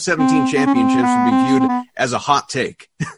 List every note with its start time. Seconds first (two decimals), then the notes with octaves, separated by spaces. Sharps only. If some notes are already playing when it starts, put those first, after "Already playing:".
0.19 C4
0.56 C4
0.66 C#4
0.75 C4
1.03 B3
1.31 C4
1.60 C4
1.69 B3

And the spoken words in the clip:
17 championships would be viewed as a hot take.